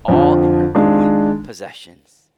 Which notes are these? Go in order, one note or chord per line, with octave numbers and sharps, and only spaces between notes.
F2 D3 F3
D#3 G#3 D4 F4